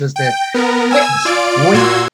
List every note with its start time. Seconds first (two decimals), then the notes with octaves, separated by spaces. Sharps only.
0.16 G5
0.54 B3 A#4
0.91 G#5 E6 G#6
1.25 F4 D5 D7
1.74 A#2 F#4 C6 E6 G#6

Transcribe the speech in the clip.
Là? Oui. Oui?